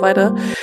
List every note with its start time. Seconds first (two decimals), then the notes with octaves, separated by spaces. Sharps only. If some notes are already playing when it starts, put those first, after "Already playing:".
Already playing: G4 C5
0.16 G3 A#3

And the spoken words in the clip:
weiter.